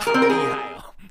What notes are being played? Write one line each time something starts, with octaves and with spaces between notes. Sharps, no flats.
A#4
C4
A#4
G#4